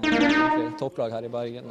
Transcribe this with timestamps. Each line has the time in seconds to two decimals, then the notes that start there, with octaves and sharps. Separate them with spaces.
0.03 D#4
0.12 A#3
0.21 D4
0.29 D#4